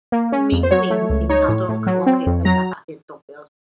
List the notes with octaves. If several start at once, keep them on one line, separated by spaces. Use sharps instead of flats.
A#3
C#4
F2
C5
F#3 C#5
A3
C#2
D#4 C#5
A2
A2
F#3
C4
F2
F#3 A#5